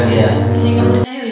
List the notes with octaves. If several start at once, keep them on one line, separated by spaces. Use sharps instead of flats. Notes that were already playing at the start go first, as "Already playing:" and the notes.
Already playing: G2 A#2
A#2
A#3
B2
A#3
B2